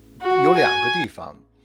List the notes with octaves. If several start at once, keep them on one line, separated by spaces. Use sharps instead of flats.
F#4
G#5